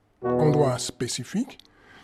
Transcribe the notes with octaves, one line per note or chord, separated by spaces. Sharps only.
E2 B2 B3 F#4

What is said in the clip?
endroit spécifique.